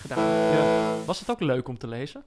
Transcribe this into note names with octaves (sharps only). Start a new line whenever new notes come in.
A2 E3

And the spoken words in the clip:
gedaan heeft. Ja. Was het ook leuk om te lezen?